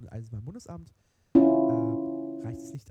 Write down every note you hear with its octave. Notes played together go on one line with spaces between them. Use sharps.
C#4 E4 F4